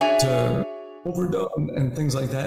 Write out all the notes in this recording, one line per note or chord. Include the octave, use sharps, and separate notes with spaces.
D4 F#4 G#4 C#5 E5 G#5